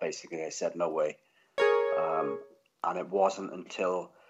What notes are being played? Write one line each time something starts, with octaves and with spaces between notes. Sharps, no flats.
G#4 A#4 C#5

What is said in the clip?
Basically, they said no way. Um, and it wasn't until